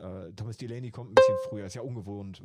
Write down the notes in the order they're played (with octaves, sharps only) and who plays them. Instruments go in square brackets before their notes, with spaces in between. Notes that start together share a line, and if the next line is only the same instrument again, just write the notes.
[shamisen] C5